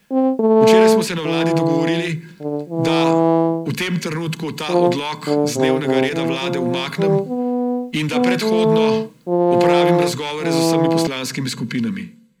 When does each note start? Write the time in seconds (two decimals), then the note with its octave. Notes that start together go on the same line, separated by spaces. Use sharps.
0.11 C4
0.40 A3
1.26 E3
2.41 D3
2.69 E3
4.70 F3
5.27 D3
5.56 C3
5.85 C3
6.13 E3
6.42 F3
6.99 G3
7.28 B3
8.13 B3
8.42 A3
9.28 F3
10.43 E3